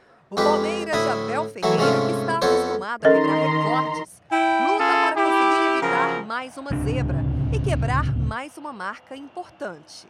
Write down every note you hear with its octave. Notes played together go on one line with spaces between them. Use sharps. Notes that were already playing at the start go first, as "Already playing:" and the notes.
F2 G#3 G4 B4
D2 A2 E4 B5 D#6
E3 F#3 A3 E4
G#2 C3 G#3 A3 C#4 F4
F2 B3 A4 C5 C#5
D#3 C#4 A4 A#4 D#5 A#5 C6
E4 G5
C#4 F4 G#4 A4
E4 G4
C#3 F3 F#3 A#4
D1 C#2 C3 D4